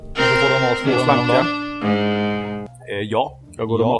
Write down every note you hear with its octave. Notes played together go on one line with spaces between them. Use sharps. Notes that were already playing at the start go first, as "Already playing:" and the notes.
C4 A#4
D4
G#2